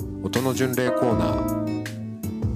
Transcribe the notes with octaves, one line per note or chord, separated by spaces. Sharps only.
D#4 E4 C5 D#5